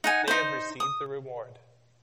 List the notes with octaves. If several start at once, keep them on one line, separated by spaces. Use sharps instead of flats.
D#4 F#5 G#5
D#4 C5
D#6